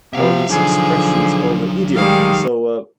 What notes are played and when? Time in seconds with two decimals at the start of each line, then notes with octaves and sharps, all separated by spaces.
0.13 C3 F3 E5 F5
0.50 D3 F3 F#3 D#4 G#4
1.95 D#3 G3 G#3 F5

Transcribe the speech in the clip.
all these expressions, all the idioms. So uh,